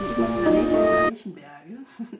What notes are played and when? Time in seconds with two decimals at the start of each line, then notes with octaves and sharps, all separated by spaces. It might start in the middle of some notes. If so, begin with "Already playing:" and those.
Already playing: D5
0.18 A#2
0.46 D#4
0.74 A3 D#5